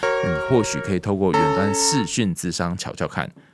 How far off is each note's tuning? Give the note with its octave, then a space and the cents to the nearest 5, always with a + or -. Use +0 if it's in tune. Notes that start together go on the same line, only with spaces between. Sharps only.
F#4 +35 A#4 -10 C#5 -25
C#4 +0 A4 +0 A#5 -30